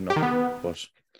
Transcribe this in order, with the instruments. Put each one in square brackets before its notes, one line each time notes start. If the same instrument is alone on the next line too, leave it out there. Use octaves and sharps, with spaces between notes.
[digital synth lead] G4
D#3
B3